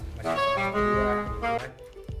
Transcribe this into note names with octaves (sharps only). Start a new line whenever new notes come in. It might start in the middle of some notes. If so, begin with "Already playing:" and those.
E2
C#5
G3
G#3
A#3